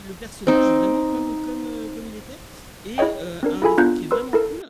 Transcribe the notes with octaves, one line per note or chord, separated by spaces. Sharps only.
C4 D#4
E4 G#4 C#5 D#5 G5
C4 D4 A#4
E4 F4 G#4 A4 G#5 B5
B3 D4 F4 A#5 F#6 G6
A#4 B4 C6 E6
E4 A4 A#4